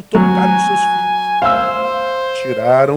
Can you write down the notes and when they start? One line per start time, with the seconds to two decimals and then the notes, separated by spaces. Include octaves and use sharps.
0.15 F#3 G#5
1.42 C5 F5 E6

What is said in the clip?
tocar nos seus filhos. Tiraram